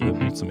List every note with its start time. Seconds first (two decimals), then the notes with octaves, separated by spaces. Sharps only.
0.01 B2 E3 A3 D4
0.21 C3